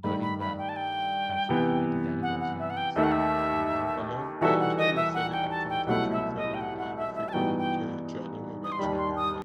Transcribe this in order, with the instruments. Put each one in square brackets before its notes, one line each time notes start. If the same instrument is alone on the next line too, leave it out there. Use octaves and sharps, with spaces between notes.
[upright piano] G2 D#3 A3 [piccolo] B5
[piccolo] B5
B5
G5
A5
G5
[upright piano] C3 E3 B3
[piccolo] F#5
F#5
E5
F#5
G5
[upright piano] D#2 D#3 A3 [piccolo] E5
[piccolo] F#5
E5
[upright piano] E3 G3 D#4 F#4 A4 [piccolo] E5
[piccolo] F#5
D#5
E5
F#5
G5
A5
G5
[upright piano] C2 B2 F#3 A3 E4 [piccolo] F#5
[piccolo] E5
D#5
G5
F#5
F#5
E5
E5
A5
[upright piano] G2 E3 B3 D#4 F#4 [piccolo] G5
[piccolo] G5
D#6
C6
[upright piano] D#2 D#3 G3 [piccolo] B5
[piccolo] C6
D#6